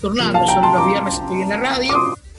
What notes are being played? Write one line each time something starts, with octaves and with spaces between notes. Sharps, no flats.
C3 F3 A#3
F5 A5
G5 A#5
A5 C6
A#5 D6
D6
C6 D#6